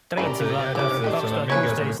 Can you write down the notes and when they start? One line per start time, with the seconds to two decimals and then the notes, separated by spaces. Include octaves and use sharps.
0.17 A#3 C#4 E4 G4 D5 A#5
0.75 D#3 E3 G3 C#4 D6
1.04 D4 G4 C5 D#5
1.50 C3 D#3 A#3 B4 C#5 G#5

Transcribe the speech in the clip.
Train Simulator kaks tuhat kuusteist.